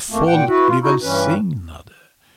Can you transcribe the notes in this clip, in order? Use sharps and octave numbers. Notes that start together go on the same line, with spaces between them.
F2 A3 A#3
A#2 F#5 G5
E4 F#4 B4
F4
D#4 E4 F#4
G2 E3 C#4 B4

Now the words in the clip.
folk bli välsignade.